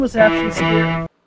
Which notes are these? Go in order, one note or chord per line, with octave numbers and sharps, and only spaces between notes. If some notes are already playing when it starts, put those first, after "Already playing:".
E3
E3